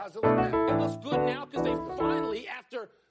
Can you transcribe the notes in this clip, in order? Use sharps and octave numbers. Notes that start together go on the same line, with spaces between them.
B2 A3 D4 E4 A4
F#4
E4 A4
A2 E3 D4
D3 B3 D4 F#4 B4
E3 B3 D4 F#4
E4 A4
E4
F#4
E3 D4 E4 A4